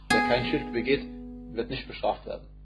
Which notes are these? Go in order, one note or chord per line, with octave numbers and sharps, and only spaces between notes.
B3 G#4